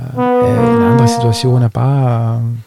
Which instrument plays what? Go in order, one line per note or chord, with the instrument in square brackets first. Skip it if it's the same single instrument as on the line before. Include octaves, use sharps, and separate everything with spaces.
[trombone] B3
A#3